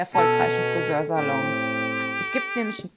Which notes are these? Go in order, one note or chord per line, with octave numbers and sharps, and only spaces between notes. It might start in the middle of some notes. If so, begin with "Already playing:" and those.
B2 C#4 A4 A5
A2 C4 G4